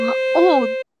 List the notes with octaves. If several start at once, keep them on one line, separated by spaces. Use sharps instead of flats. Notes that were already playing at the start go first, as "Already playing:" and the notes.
Already playing: C5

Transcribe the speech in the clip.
nga, oh,